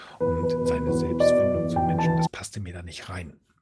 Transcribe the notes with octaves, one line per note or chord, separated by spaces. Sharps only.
E2 B4
E2
B4
B2
B4
B2
E2 B4
E2
B2 D5
B2
E2
E2
G5
E3
A5
E3